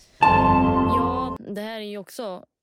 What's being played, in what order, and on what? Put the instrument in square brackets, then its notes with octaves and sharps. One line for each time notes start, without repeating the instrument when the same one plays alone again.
[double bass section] G1 F2 [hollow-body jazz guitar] A5 [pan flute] C6